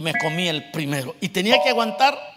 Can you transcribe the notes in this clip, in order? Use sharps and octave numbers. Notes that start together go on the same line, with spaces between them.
F5 G#6 B6 C#7
D5 D#5 F#5 A#5 B5